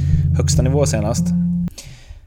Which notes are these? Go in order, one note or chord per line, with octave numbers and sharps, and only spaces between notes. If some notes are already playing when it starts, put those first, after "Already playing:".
Already playing: F2 C#3
D#3
D#3
D#3
F3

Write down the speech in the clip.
högsta nivå senast.